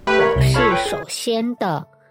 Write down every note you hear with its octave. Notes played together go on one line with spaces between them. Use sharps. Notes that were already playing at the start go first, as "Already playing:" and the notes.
A3 G4 B4
A#4 C#5 B5
C2
F4 A4 C#5 F5 B5
B4 G5
G#4